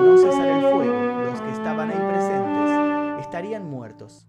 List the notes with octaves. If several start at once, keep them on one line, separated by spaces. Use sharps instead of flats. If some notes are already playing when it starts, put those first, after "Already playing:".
Already playing: F#4
C#4
B3
A3
G3
D4